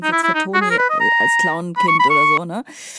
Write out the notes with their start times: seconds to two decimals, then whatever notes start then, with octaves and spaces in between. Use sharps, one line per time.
0.03 D#4
0.13 E4
0.23 E4
0.35 D#4
0.54 F#4
0.61 G#4
0.70 A#4
0.78 B4
0.90 D#5
1.00 A#5
1.77 B5
1.88 C#6
2.00 B5
2.10 C#6